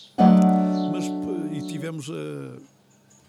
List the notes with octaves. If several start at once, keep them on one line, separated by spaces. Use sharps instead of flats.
F#3 A3 D4 D5 D#5 F#5